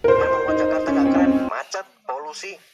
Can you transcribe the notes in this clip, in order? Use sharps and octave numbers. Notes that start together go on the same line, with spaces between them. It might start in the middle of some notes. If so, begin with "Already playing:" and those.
A#4
C5
D#4
C#4
C4
C#4